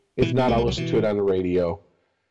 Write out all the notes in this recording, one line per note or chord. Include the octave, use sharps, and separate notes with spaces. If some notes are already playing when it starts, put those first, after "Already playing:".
B2 E3
B3
C2 A3
G3
F#3
B2 E3